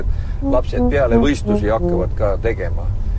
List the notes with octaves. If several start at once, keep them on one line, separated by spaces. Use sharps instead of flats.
C#4
B3
A#3
G#3
F3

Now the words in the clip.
et lapsed peale võistlusi hakkavad ka tegema